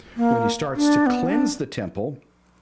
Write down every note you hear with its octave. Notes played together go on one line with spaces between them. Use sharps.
A#3
D4
B3
D4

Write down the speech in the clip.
When he starts to cleanse the temple,